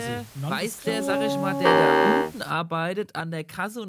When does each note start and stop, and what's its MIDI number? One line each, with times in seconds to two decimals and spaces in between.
0.87 2.20 61
1.65 2.24 39